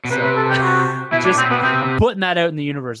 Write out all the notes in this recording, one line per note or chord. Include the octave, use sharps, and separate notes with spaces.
B2
C3 B4
B4
A4
G4
F#4
B2 E4
A2 D4
B2 C4
B2 B3
C3 C4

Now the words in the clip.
So, just I'm putting that out in the universe.